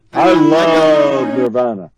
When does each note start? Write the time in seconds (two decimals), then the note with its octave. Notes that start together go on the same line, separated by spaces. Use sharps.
0.16 E4
0.64 D#4
1.13 C#4